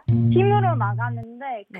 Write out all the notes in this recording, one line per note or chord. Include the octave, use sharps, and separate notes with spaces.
A#2 A#3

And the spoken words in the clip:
팀으로 나가는데 네.